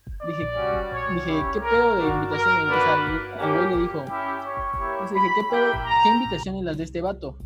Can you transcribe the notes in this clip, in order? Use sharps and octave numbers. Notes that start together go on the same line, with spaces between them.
D5
G3 C#4 F#4
C#5
C#4 E4 G4 C#5
A#4
A#3 D4 F#4
A#4
A#3 D4 F#4 B4
A#3 C#4 G4
C#4 E4 G4
C#5
A#3 E4 G4
B5
A#3 E4 G4 G5
A#5